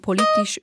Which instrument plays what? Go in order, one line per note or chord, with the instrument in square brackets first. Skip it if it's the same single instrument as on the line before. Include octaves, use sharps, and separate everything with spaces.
[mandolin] D#5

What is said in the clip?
politisch